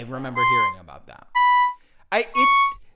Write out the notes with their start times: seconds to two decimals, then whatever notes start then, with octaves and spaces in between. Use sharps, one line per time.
0.36 C6
1.35 B5
2.35 C#6